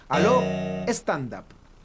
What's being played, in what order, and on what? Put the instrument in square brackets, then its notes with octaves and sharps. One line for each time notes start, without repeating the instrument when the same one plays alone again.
[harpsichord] F#2 D#3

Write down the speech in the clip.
Aló, stand-up.